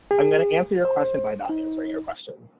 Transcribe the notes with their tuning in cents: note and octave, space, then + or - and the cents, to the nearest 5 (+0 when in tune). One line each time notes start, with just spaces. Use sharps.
G#4 -40
C5 +20
D#4 +35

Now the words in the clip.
I'm going to answer your question by not answering your question.